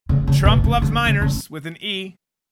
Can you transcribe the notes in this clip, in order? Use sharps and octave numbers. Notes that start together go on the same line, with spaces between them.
C#3
C#3
B2
C#3
D3
C#3
C#3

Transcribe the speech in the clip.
Trump loves minors with an E.